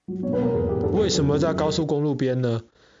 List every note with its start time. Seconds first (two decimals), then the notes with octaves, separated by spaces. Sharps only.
0.08 F#3
0.23 B2 C#5
0.33 B4
0.38 B2 A#4
0.54 E2 G#4
0.69 E2 G4
0.84 F2 A4
1.00 F#3
1.14 C#3 A4
1.29 F2
1.45 F#3
1.65 G#4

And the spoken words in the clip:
为什么在高速公路边呢？